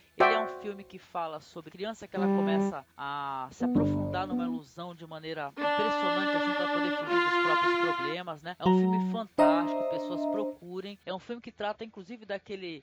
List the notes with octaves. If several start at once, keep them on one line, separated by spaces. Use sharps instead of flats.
F#4 C5 D5 E5 G5
G3
B3
G1
B3
D4
F4
F#3 A#5
D4 C5 D#5 E5 A#5